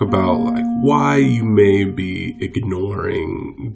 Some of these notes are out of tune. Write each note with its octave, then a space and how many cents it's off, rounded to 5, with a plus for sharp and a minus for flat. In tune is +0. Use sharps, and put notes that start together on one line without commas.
A#3 +15
A#3 +35